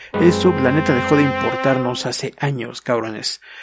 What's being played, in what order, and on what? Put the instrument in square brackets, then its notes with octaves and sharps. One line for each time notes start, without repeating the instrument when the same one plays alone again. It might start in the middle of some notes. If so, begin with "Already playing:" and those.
[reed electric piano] F#2 G#3 B4 [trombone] C4